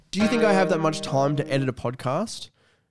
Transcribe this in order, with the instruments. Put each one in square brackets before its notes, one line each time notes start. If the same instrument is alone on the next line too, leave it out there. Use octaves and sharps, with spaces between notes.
[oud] D#3 G3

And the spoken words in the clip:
Do you think I have that much time to edit a podcast?